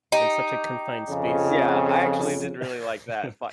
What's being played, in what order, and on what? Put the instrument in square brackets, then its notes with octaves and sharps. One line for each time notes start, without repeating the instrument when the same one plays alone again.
[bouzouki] D#4 G4
[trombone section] F2 C#3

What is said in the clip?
in such a confined space. yeah. I actually did really like that.